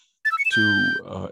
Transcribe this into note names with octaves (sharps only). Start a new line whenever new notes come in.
A6
E6
C#7
E7
G6